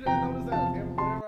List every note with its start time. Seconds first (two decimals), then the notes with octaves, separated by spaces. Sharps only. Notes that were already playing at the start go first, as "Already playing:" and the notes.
0.06 E2 C3 F3 G5 A#5
0.52 E2 C3 F3 F5 A5
0.98 C3 F3 A5 C6